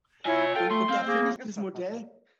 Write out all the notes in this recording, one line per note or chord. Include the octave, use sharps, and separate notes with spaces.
E4 F4 C#5 G#5
F4 A4 G5
A3 C6
C4 F5
A#3 G#4